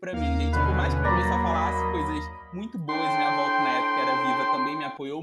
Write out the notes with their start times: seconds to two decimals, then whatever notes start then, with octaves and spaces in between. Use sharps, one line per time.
0.13 D#2 A#3 F5
0.52 B2 D3 C#4 B4
1.04 F#3 A#3 D5 A#5 B5
1.54 D#5 B5
2.89 A2 D4 G5 C6